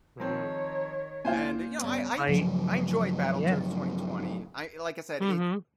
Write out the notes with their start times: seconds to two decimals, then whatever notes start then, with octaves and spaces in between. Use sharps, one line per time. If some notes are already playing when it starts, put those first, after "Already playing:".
0.20 D#3 F3 C4 C#5 A#5 C6
1.25 C#2 A#2 E4 F4 C5 G#5
1.79 G2 C#3 B3 D5
2.27 G2 C#3 F3 F#3